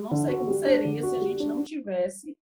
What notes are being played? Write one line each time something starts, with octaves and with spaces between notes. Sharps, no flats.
D3
F#4
G3
D4
D3
F#4
G3
D4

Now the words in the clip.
Não sei como seria se a gente não tivesse